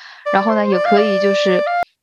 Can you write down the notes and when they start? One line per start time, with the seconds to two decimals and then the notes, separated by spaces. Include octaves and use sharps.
0.26 D5
0.49 C5
0.73 D5
0.86 F5
0.98 D5
1.67 F5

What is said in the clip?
然后呢也可以就是